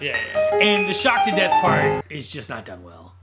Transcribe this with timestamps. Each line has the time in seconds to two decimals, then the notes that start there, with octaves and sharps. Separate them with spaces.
0.14 A#6
0.35 D#5
0.52 G#4
0.76 D#7
0.99 F7
1.17 G5
1.32 D#4
1.52 A5
1.67 G#1
1.82 G#4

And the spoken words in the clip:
yeah, yeah, And the shock to death part is just not done well.